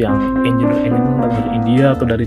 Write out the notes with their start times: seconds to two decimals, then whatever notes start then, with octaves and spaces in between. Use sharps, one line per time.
0.08 C4
0.36 C4
0.63 D4
0.91 B3
1.18 A#3
1.47 A#3